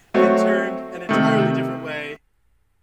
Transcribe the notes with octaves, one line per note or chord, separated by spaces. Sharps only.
F#3 A3 C4 F#4 C#5
C3 D#3 A3